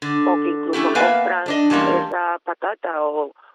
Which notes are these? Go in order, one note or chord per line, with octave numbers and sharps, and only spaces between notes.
D3
A3 C#4 E4 G4
A#3 B3 B4 E5 F5 G#5
A3 D4 D#5
E2 G3 G#3 A#3 C#4 A5